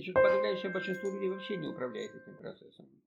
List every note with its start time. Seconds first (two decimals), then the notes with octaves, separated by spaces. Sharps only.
0.16 C5